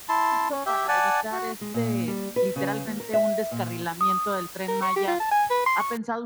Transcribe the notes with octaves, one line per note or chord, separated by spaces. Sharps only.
E4 A5 C6
C#4
G4 E5 G5
D5 F#5 G#5 A5
F#4
G#3
A#2
G3
B4
C#3
D#2
A#4
E5
A#2
D#6
A#4
C#6
G4
F4
A5
G#5
B4
C6
C#6